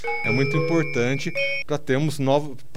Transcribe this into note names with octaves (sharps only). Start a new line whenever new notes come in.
A#4 G#5 C#7
D3 G#4 D7
E4 B4
C#5 C#7 D#7 G7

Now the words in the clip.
é muito importante para termos, novo,